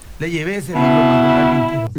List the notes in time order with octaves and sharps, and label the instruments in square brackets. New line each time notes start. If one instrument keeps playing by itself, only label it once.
[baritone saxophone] B2 [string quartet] E4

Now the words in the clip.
le llevé ese libro más con carpintero.